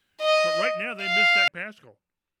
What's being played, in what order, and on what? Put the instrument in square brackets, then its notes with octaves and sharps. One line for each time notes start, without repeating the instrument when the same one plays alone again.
[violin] D#5
F5